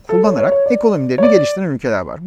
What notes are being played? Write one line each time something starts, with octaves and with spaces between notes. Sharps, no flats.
A4
C#5
C#5
C#5
D5
C#5
D5